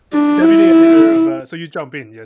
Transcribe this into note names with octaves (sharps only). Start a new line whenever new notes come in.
D4
E4